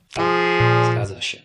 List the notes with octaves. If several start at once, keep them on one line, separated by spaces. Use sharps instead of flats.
F3 G#4
A#2